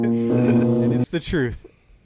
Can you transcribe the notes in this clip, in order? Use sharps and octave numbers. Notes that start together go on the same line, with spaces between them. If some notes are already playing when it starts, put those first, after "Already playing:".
Already playing: A#2
B2
A#2
B2
B2